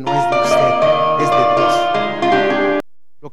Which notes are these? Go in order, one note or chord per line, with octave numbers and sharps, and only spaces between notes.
F4 A#5
D5
A#3
D#5
D5
D#3 D#5
F4
D5
D#4 F4
G#3
F4
D4 G4
G#4